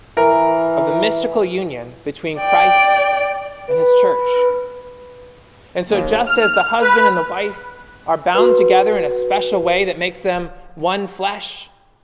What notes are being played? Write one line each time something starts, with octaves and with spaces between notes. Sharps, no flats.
E3 A#4
D5 G5
B4
D#2
F6
B4
F#4 B4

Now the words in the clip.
of the mystical union between Christ and his church. And so, just as the husband and the wife are bound together in a special way that makes them one flesh,